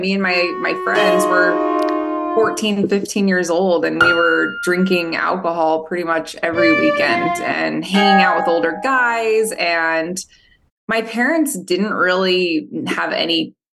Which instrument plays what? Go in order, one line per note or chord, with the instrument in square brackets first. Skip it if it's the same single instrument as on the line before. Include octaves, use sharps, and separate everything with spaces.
[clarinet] F#4
[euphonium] D#4 [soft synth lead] F4 [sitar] G#4 D#5
[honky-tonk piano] F6
[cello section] D5
F4
[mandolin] D#4 G5 G#5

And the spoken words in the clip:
Me and my my friends were 14, 15 years old, and we were drinking alcohol pretty much every weekend and hanging out with older guys. And my parents didn't really have any